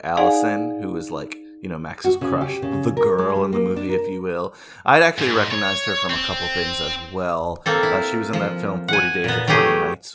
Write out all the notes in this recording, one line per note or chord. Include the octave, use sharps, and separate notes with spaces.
D#4 G#4 D5 F5 F#5 G#5
F#4
C#3
G4
C#3
A#4
G#3
G3
A#3
D4
A#4
G#2
C#5
C4
A#3 C4 A4
E4
F3
F#5 G#5
A#2 B3
F#3 A3 B3 G4 G#4